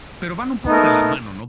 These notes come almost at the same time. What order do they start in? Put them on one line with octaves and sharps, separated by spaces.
B3 D#4 A3 A#4